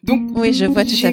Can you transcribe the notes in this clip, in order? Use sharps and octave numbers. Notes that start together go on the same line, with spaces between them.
A#3
A#3
C4
C#4
C4
A#3